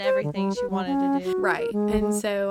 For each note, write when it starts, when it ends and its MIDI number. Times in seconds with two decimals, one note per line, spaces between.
0.04 0.20 72
0.23 0.30 50
0.35 0.53 55
0.56 0.68 71
0.70 0.82 55
0.86 1.17 61
1.25 1.56 66
1.57 1.73 70
1.73 1.98 56
2.00 2.18 56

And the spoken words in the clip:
everything she wanted to do. Right. And so